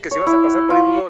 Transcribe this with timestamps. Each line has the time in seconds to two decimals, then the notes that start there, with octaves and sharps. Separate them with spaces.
0.11 C#5
0.27 E4
0.70 F4